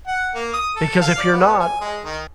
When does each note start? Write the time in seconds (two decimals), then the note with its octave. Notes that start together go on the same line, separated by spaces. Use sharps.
0.07 F#5
0.35 A#3
0.53 D#6
0.76 A4
1.01 F5
1.18 D5
1.33 B3
1.60 G#5
1.81 G#3
2.05 D#3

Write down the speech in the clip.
Because if you're not,